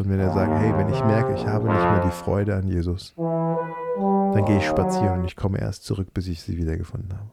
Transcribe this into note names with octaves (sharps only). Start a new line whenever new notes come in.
D#2
C3
A#1
F2
E3
B4
G3
D#2
F#3